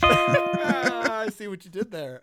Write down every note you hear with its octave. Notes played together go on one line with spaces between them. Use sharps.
F4 D#5